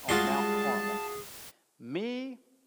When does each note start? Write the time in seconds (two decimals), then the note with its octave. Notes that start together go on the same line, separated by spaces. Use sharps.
0.09 G3 G#3 F4 F#4 G#4 A5 C6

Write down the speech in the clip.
on Mount Carmel. Me